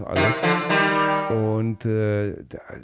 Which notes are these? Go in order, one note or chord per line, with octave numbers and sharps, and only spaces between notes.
C3 D#3
D3 F3
D#3 G3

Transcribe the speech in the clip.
alles. Und äh,